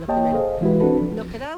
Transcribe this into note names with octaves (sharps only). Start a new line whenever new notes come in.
A#3 G4 C#5 D#5 G5 A5
G#4 A4 C5 D#5 F5
E3 G#3 E4 F#4 G4 B4
C4 D4 F#4 A4 B4
F3